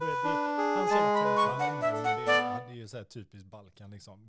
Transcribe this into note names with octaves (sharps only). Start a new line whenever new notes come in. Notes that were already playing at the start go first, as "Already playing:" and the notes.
Already playing: B4
D4
G#4
G#5
G#3 A5
B5
B4
C#6
D4 F#5
E5
A4
F#5
B3 D5